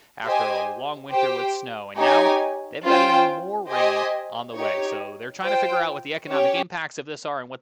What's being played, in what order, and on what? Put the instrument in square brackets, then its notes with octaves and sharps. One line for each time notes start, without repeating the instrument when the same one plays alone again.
[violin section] G4 C5 D#5 G#5
G4 C5 G5
D#4 G4 C#5 G#5
C#4 F4 C5 G5
G4 C5 D#5 G#5
D#4 G4 C#5
F4 C5 G5
C#4 G4 C#5